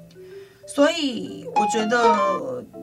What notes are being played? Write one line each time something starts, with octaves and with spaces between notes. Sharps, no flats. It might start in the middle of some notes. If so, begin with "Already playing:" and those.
G#5
F5
A#4 D#6
D5 C6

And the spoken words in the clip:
所以我觉得，